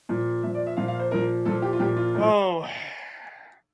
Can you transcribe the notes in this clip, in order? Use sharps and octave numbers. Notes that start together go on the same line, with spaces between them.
A#2 F3
A#2 F3 E5
D5
E5
A#2 F3 F5
F5
C5
A#2 F3 A#4
A#2 F3 A4
G4
F4
A#2 F3 G4
F4
A2 F3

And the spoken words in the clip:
too. Oh.